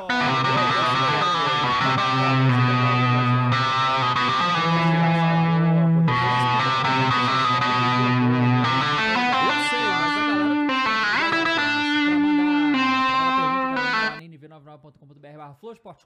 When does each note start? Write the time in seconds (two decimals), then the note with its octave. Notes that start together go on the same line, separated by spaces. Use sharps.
0.10 B3
0.21 D3
0.27 C3
0.44 C3
0.57 B2
0.70 C3
0.83 B2
0.95 C3
1.08 D3
1.21 F3
1.34 E3
1.46 D3
1.64 B2
1.81 C3
1.98 C3
2.49 B2
3.52 C3
4.02 B2
4.16 B2
4.28 C3
4.41 F3
4.55 E3
6.08 B2
6.59 C3
6.84 C3
7.10 B2
7.27 C3
7.44 B2
7.61 B2
8.64 C3
8.81 D3
8.98 A3
9.15 B3
9.32 C4
9.49 D4
10.69 C4
10.86 A3
11.03 G#3
11.20 E4
11.33 E4
11.46 E4
11.58 D4
12.74 C4
13.76 B3
13.93 A3